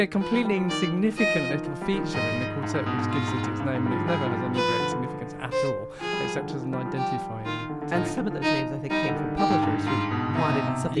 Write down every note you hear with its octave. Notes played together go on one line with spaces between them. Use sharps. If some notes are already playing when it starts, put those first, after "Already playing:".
Already playing: D#3
F3 B4
G3
G3
F3
D#3 D5
F3 D#5
F3
D#3
F3
G3
D#3
F3
G#2 D#5
G#2
G2
G#2
B2
G#2
F4
G#2
G#2
G2
G#2
G3
F3
G3 G#4
F3
G3
F3 B4
F3
D3
D3
C5
F3 G#4
G3
F3
D3
D#3
F3
G3
F3
G4
D#3 F4
D#3
D3
D3
F3 D#4
F3
D#3
F3
D#4
G3 D#4
D3
D#3
D#3 G4
G#2
G2
G#2 F4
B2
C3 D#4
B2
C3
C3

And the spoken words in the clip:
a completely insignificant little feature in the quartet which gives it its name, and it never has any great significance at all, except as an identifying. Tag. And some of those names, I think, came from publishers who wanted something